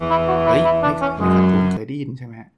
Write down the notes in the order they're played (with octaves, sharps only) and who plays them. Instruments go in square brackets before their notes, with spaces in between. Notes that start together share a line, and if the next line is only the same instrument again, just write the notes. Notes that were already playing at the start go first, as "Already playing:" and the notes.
Already playing: [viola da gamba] E2 E3
[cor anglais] E4
F#4
E4
E4
D4
C#4
[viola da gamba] F#2 F#3 [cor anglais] G#3